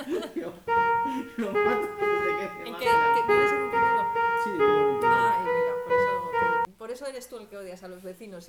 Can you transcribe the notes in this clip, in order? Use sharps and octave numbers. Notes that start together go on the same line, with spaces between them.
A#4
G#4
G#4
A#4
G#4
A#4
A#4
G#4
A#4
B4
B4
A#4